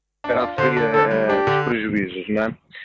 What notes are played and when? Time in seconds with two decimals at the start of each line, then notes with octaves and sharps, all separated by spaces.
0.24 D4
0.40 F4
0.58 D3 C5
0.77 D4
0.94 D3 A4
1.11 G3
1.28 D4 G4
1.47 D3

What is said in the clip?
para aferir uh, os prejuízos, não é?